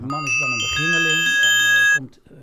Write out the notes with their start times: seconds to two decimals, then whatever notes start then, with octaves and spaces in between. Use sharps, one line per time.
0.10 D#6
0.27 E7
0.43 D#6
0.60 G7
0.76 G#6
0.93 G7
1.10 G7
1.26 G#6
1.43 G7
1.60 G#6
1.76 G#6